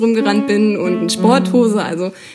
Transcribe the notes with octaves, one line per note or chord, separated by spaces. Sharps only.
C#4
A3
F#3